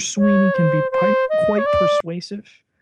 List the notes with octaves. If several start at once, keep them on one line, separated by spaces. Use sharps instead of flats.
C#5
C5
C5
D#5
C#5
D5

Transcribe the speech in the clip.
Sweeney can be pi- quite persuasive.